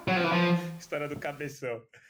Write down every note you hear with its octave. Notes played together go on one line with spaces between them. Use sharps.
F#3
F3
E3
F3